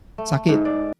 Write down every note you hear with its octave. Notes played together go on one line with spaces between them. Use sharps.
A3
G#2
D5